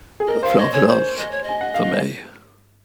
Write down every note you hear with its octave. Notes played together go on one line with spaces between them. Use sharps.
G#4
A#4 D#5
C5 F5
C#5 D#5
C#5 G#5
C5
D#5
C#5
D#5 G#5
F#5
F5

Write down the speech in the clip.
framför allt för mig.